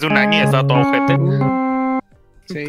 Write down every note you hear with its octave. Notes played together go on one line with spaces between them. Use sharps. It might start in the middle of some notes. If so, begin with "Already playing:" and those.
G#3
C#3
C#4
C#3
C4